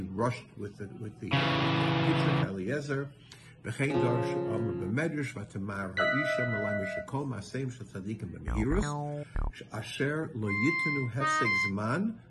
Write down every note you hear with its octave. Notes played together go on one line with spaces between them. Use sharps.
C#3 E3
C#3 F3
D#5 E5 F#6 B6
A#1
F#1
D3
D1
C6
D#4
C6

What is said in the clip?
rushed with the with the uh, with the pitcher for Eliezer. B'chein darsh Amr b'medrash v'tamar ha'isha shel tzadikim b'mehirus asher lo yitenu hefsek zman